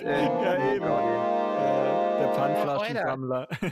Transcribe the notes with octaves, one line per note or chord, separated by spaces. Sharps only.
E3 F3 A#3 B3 D4
C3 D4 G4 A4 C5 A5
G#3 A#3 D#4 F4 G4 C5